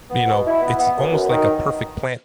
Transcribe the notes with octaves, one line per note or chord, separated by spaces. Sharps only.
B3
B2
E4
B3
B3
F#2
F#2
D#3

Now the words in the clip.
You know, it's almost like a perfect plant.